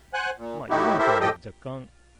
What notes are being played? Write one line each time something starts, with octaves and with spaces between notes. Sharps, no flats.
C5 F#5 G#5 F#6
A#2
A2 D#4 E4 F#4 G4
E4 G4 A4 A#4 C5 E5
A2 F3 G4 A4 D#5 G5